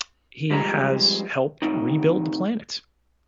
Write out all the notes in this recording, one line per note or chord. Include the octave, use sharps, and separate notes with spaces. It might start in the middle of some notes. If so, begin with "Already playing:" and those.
F2 G3 G#3 A#5
A2 C3 D#3